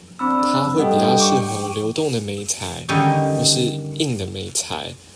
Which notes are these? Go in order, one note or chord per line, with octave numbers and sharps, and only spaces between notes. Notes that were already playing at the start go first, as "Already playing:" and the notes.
C4 D4 B5 E6
G2 A4 D#5 F#5 G5
C#6 D6
D3 D#3 G3 C#4 D#4 G4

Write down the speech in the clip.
他会比较适合流动的媒材，或是硬的媒材，